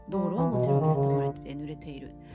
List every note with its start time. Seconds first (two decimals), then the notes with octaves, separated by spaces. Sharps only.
0.09 G3
0.37 E3
0.52 B2
0.66 C#3
0.80 D#3
0.95 C#3